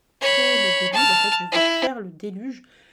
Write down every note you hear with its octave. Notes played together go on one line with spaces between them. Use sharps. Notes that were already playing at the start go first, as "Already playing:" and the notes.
C#5 B5
A5 F6
E4